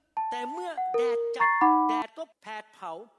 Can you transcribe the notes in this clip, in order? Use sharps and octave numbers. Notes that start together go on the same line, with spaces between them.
A5
F#5
A#4
A#5 C#6 A6 C7
D#4 F#5 B5 D6